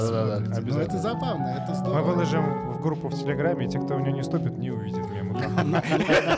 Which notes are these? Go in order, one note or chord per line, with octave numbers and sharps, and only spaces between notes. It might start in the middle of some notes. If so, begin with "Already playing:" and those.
Already playing: A2 E6
F#3
A2
F#3
C#3
E3
C#3 F#5
E3
A5
B2
G#5
F#3 F#5
B2 E5
F#3 D5
B2 C#5
F#3 A4
B2 A4
G#4
F#3
G#4
C#3 A4
E3
C#3
E3
C#3 G#4
F#3 B4
C#3 A4
F#3
C#3 F#4
E3 F#4
C#3
E3
B2
F#3
B2 A4
F#3
A4
A2 G#4
F#3
A2 F#4
F#3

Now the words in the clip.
Смотрите. Ну, Обязательно. это забавно, это Мы здорово. выложим в группу в Телеграме, и те, кто в нее не ступит, не увидит мемы. Ну,